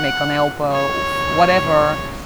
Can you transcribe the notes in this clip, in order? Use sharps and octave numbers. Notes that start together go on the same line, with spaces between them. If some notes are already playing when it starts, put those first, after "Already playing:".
Already playing: F#5
C#5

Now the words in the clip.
mee kan helpen of whatever,